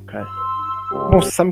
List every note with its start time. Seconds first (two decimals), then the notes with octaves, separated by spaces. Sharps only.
0.21 C6 E6
0.92 C#2 G4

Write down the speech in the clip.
cara. Bom, você sabe